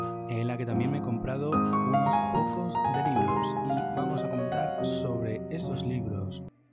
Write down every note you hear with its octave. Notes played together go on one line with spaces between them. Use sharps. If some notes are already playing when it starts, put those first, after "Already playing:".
Already playing: A#2 F3 A#3 D#6
G#2 F3 C4
G#2 D#3 G#3 C4 D#6
C#6
F5
A#5
G#5
A#2 F3 A#3 A#5
A#5
G#5
F#5
G#5
C3 D#3 G#3 G#5
C6
A#5
G#5
F5
F#5
C3 F#3 C4 F#5
D#5
D#5
C#5
F#5
F5
F2 C3 F#3 C4 D#5
F2 C#3 F#3